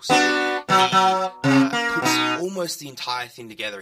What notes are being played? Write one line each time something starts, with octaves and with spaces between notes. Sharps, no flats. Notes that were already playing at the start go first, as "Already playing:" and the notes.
B3 D4 F#4
B2 F#3
F#3
C3
A#3
B2 D#4